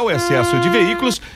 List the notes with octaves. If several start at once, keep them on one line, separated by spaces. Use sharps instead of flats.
F4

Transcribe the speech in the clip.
o excesso de veículos